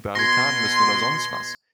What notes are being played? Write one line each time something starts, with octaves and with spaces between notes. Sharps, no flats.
B2 C6 G#6 A#6